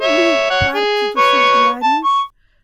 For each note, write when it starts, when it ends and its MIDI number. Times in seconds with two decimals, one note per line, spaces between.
0.02 0.49 73
0.02 0.49 76
0.50 0.67 73
0.50 0.67 78
0.75 1.09 68
1.18 1.68 71
1.18 1.68 73
1.18 1.68 85
1.83 1.96 81
2.04 2.21 85